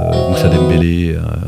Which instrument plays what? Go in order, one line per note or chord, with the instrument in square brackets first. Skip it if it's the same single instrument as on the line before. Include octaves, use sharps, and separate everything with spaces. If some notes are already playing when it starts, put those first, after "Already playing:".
Already playing: [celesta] D#5 E5 F#5 G5
[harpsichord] F#3 [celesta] C5
[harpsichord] D#3 [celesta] B4
[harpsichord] B3 [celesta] F#4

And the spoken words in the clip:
Moussa Dembélé,